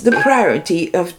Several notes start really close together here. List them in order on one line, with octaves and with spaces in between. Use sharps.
G6 G#5 G#6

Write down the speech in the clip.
the priority of